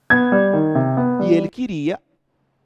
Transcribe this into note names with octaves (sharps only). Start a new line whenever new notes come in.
B3 G#6
G3
D#3
C3
B3
G3